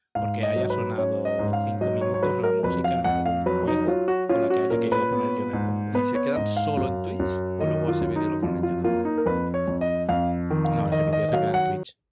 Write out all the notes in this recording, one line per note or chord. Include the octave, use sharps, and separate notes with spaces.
G#2 F5
D#5
F#3
B4
C#4 C#5
D#5
G#2
F5
F#3 D#5
C#5
C#5
F#3 B4
A#4
F2 B4
F5
F2 F#5
F5
F#3 B4
D#4
F#3 F4
F#4
C#4 F4
F#4
A#2 A#4
B4
B3
G#2
B3 B4
C#5
G#2 D#5
F5
F#2
F#2
D#3 D#5
F4
F#2
D#4
F2 F4
F4
A#3 F4
D#4
A#4
F2 B4
C#5
F2
D#5
F2 F5
D#3
F5
D#3 D#5
D#5
D#5
F#3 F5
F#5